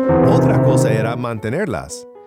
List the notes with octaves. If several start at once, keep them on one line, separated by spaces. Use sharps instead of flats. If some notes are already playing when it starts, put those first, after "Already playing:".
Already playing: C4
E2
C3
D#3
C3
D#3